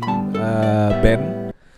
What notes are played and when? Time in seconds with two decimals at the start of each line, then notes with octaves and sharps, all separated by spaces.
0.03 B5
0.07 D3 G3 B3 A5
0.35 A4
0.63 D5
0.89 A2 G3 B3 E5